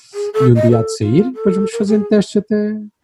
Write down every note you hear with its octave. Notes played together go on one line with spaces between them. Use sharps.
G#4
A4
D#5
A4
F4
A4
A#4
G#4